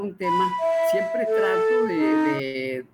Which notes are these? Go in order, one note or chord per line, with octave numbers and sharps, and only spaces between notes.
B5
E5
A4
D#4